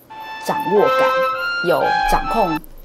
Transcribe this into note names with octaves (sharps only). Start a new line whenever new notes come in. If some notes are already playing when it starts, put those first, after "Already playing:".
A5
C5 E6
F6
G5 G#5
A5 E6